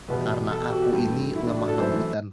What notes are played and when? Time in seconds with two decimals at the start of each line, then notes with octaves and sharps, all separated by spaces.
0.08 E2 B2 G3 B4
0.51 A4
0.62 G4
0.72 F#4
0.82 G4
0.93 G2 E3 A3
1.36 E4
1.47 D4
1.58 F#4
1.68 A4
1.78 F#2 E3 A3 C5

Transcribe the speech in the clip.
karena aku ini lemah lembut dan